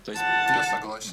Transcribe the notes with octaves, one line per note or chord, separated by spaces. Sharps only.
F#5 A5